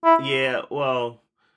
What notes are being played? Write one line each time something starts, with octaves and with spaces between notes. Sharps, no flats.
E4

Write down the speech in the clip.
yeah, well,